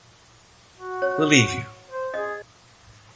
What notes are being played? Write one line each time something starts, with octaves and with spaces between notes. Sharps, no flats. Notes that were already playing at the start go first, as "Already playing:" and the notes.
F#4
C#5
C5
G#4 D#5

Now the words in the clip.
will leave you.